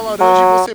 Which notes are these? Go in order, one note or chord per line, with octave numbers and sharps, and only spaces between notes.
F#3